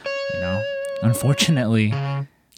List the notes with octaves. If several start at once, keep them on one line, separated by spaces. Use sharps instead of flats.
C#5
C#3